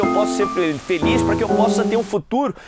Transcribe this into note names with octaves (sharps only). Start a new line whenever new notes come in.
A3 C4 F4 D#6 C7
D6
E2 A2
G3 G#3 C#5 F#5